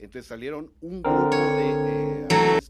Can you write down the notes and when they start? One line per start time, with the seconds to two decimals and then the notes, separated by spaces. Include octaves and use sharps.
1.05 D3 C4 A#4
1.32 C#5
2.30 E3 F#3 A3